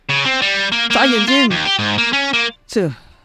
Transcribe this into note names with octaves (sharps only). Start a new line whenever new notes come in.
C#3
C4
G3
A#3
A#3
F4
D#2
G4
G#2
A#3
C#4
A#3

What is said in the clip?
眨眼间，这